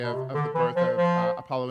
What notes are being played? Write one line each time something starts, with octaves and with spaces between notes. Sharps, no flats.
B2
C3
D3
E3
F3
F3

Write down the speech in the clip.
of, of the birth of uh, Apollo